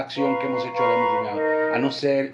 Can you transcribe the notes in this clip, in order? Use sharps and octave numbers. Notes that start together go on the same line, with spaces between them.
B4 F5 A#5 C#6
B4 F5 A#5 C#6
D#4 A#4 D#5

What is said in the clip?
acción que hemos hecho la hemos rumiado, a no ser